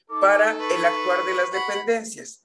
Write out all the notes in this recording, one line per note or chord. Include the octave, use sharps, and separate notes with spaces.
D#4 A4 D6
B4 C#6
F#5 B5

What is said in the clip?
para el actuar de las dependencias.